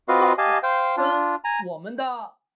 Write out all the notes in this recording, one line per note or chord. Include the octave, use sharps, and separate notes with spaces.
C4 F4 F#4 B4 D#5 F5
G4 D#5 F5 G#5 A5
C5 F5 G5
D4 F4
G#5 A#5